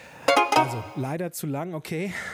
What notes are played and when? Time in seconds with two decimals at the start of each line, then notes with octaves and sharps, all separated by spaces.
0.28 C#5 F5
0.36 F4 G#4
0.52 G#4
0.56 D#4 F#4